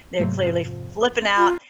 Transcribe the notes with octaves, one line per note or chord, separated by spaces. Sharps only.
G#2 C3 F#3 A3 A#3
F2 F3
C4 E5 G5
F4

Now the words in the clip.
They're clearly flipping out,